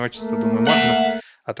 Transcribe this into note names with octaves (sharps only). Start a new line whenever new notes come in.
A3 A#3
E5 F#5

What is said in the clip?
отчеству, думаю, можно, от